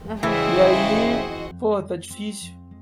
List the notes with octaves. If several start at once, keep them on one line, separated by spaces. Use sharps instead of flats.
C#3 E3 F#4 G#4 C5 D#5 E5 G5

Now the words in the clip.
Aham. E aí, pô, tá difícil.